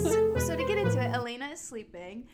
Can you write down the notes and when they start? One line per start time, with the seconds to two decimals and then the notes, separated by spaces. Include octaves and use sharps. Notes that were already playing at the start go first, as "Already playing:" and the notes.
Already playing: E2 C3 F3 A3 G#4
0.11 A4
0.35 E2 B2 G#3 B4
0.59 C5
0.84 A2 F3 A#3 B4